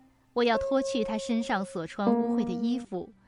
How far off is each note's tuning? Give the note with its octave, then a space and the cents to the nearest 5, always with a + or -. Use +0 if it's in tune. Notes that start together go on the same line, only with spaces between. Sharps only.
C#5 -40
A#3 +20